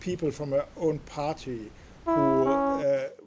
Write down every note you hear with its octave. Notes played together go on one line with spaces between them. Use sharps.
E4
C#4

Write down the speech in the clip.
people from her own party who uh,